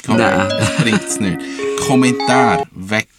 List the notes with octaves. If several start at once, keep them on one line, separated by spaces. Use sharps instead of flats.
C#4 C#5
A#3
D#5
C#4
F4
C#4
C#4
G#4
G#4
C#4
G#5
G#4 F5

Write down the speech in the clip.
Geh Nein. weg. Es bringt es nicht. Kommentar weg.